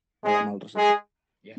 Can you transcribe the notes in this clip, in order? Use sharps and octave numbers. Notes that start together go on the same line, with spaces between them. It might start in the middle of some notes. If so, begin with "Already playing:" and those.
G#3 G#4
G#3 G#4